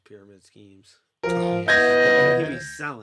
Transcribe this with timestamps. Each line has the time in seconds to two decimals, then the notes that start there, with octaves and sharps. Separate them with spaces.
1.23 F3 A#4
1.68 B3 E4 D#5 G6 G#6 A#6